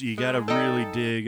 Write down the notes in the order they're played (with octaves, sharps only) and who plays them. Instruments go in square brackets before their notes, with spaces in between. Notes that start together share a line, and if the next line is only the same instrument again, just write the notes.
[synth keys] G#3
[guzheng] D#4 G5 [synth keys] A4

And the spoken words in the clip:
You got to really dig